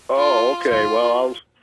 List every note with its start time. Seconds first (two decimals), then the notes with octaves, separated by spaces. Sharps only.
0.17 F4
0.69 F4